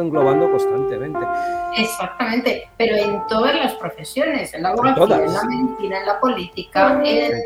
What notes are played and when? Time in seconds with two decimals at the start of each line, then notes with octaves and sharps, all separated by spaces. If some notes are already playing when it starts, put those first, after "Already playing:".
0.15 F4
0.21 G4
1.15 F4
3.02 A4
5.00 A4
5.11 G4
5.23 A4
6.75 D4
6.82 C4
6.89 D4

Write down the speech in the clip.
englobando constantemente. Exactamente, pero en todas las profesiones, en la abogacía, en, la medicina, en la política, en,